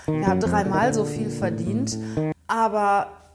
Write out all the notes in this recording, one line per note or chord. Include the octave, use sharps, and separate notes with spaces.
D#3
B2
F#2 F#3
B2
F2 F3
A#2 D3
D#3
D3
A#2
A#2
A2
A2
A2
D#3